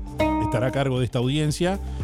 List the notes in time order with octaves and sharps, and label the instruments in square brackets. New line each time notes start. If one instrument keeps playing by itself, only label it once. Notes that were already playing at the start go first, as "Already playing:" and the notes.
[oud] D#4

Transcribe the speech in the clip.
estará a cargo de esta audiencia